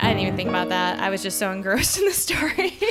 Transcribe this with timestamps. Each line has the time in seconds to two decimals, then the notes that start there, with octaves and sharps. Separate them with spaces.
0.02 D1 G2 D3 D#4 G4
0.45 A#3 D#4 C#5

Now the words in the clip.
I didn't even think about that. I was just so engrossed in the story.